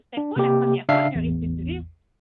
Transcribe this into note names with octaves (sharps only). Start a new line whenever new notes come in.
D4
C3 A#3 G4
C#3 D4 E5 F5 C7
A1 E2